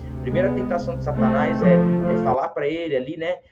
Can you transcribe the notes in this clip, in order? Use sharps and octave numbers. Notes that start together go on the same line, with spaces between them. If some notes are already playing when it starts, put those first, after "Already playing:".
Already playing: D2 C3
G#3 B3
C2 C3
A3 C4
D2 C3 F3 A3
F3 A3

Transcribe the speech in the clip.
Primeira tentação de Satanás é, é falar para ele ali, né?